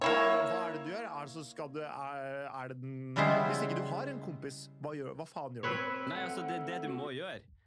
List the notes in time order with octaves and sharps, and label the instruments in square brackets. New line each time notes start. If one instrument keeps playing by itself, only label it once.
[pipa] A#3 E4 C#5
[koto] C#3 G3 G#3 B3 E4 C5
[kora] C4 B4 C#5
[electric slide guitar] A3 F#5
F#4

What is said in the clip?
Hva, hva er det du gjør? Er det du, er, er det den Hvis ikke du har en kompis, hva, gjør, hva faen gjør du? Nei, altså, det, det du må gjøre,